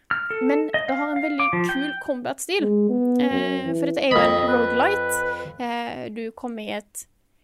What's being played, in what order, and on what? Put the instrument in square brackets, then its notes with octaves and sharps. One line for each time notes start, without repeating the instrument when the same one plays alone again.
[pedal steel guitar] F6
A4
D#5
F5
F5
D6
F3
G5
[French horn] G#3
B3
F#2
E3
[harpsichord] F2 B5 [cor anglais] D#5
[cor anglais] B4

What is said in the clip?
Men det har en veldig kul combat-stil. Eh, for dette er jo en rogelight. Eh, du kommer i et